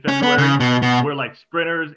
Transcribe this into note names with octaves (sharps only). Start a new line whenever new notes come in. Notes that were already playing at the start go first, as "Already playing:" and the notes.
C#4
B3
C#3
B2
B2